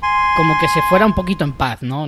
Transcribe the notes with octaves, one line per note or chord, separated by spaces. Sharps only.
G#5 C6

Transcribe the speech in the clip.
como que se fuera un poquito en paz, ¿no?